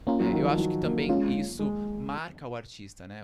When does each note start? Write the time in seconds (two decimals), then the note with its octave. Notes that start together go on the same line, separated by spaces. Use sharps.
0.07 A#3 C#4 F4 A#4
0.20 F#3
0.33 D#3
0.45 F3
0.58 F#3
0.83 A#3
1.09 G#3 C#4 F4
1.59 G#3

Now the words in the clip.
É, eu acho que também isso marca o artista, né?